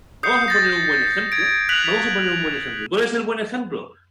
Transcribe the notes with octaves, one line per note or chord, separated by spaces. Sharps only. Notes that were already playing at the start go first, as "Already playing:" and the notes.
D#6 G6 C7 C#7
G6 A6 A#6
G#6 D7
F#6 B6 F7 F#7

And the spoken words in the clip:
Vamos a poner un buen ejemplo. Vamos a poner un buen ejemplo. ¿Y cuál es el buen ejemplo?